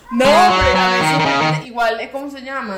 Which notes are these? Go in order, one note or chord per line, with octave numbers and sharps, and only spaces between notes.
G#3
F#3
F#3
D#3
D#3
C#3
D#3